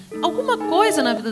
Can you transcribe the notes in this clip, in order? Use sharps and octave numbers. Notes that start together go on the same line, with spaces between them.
A3 D#4 A4
D#4 G#4 G#5
E5
D#5
E5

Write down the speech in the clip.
Alguma coisa na vida